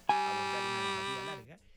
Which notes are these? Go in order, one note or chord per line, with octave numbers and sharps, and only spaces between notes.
G3 G#5